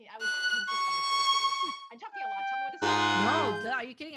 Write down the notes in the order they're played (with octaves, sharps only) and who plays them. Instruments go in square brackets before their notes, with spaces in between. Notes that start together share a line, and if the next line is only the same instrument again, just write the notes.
[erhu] F#6
C#6
[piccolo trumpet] G5
[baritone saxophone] G#2 [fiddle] F4 G#4 [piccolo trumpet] F#6
[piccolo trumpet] G6